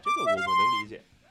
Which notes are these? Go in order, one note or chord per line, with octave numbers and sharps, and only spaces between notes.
D6
D6
E5
F5
C6